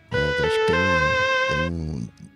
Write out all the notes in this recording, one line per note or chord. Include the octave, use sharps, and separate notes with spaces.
B4
A4
C5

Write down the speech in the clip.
É, acho que tem tem